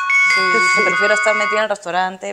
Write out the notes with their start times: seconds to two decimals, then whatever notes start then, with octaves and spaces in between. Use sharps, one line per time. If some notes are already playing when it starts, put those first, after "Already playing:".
Already playing: C#6 F#6
0.10 C#7
0.30 C7
0.92 D#6 F#6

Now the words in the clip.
Sí, dije, prefiero estar metida en el restaurante.